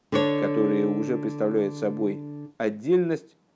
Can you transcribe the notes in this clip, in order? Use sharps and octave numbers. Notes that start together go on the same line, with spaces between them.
D3 D4 C#5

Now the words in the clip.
которые уже представляют собой отдельность,